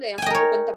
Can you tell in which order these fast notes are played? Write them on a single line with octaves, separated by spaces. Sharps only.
G#5 G5 D#5 A#4 C#5